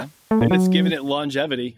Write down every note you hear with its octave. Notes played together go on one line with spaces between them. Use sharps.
A3
A#2
F#3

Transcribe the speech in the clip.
know and it's given it longevity.